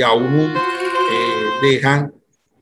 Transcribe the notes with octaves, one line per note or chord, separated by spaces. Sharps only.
F4 F#4
C5
C5